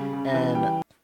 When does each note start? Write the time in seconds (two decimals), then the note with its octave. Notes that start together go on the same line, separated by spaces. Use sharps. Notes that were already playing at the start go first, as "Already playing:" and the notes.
Already playing: C#3 G3
0.13 C#3
0.34 E3
0.55 G3 G5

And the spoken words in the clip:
and